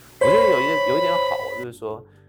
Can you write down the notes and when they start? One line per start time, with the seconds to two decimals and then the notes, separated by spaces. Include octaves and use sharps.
0.21 C5 C#5 B5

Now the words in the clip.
我觉得有一个有一点好，就是说